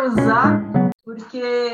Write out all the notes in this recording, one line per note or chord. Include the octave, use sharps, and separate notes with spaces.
C#2 B2 A3 C#4
A2 G#3 D4
C#3 F#3 B3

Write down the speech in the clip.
usar, porque